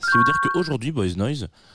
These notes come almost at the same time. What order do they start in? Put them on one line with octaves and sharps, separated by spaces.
F6 G6 C#6